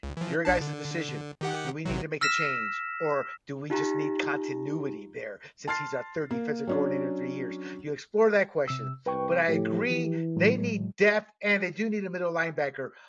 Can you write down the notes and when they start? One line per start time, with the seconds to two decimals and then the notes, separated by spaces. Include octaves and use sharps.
0.03 C#2
0.17 E3 F3
0.45 A#1 D4 A5
0.61 D3
1.41 D#3 G4 F#5
1.85 A1 C3 F#3
2.21 E6 F6 A#6 B6 E7
3.70 D#4 F4 G4 A#5
5.68 A5 C6 F6 A6 C7
6.31 A#3
6.67 F#3 C#4 D4
8.68 C3 E6
9.06 C2 B4 G5 C#6
9.48 A2 F3 G4
9.90 E3
10.37 A2 F#3 G#3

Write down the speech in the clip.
Your guys' decision. Do we need to make a change, or do we just need continuity there since he's our third defensive coordinator in three years? You explore that question, but I agree they need depth and they do need a middle linebacker